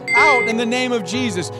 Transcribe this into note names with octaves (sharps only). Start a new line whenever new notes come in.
C7